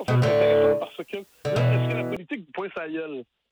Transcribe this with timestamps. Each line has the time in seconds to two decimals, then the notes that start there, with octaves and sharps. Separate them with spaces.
0.08 B2
0.22 A2 D3
1.45 D3
1.56 B2 E3